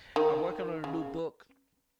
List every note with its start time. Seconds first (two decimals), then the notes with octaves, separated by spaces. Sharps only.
0.16 D#3
0.84 C#3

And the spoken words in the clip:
I'm working on a new book.